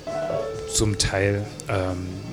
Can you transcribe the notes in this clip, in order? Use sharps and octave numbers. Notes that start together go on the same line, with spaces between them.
E5
F#5
E5
C#5
A4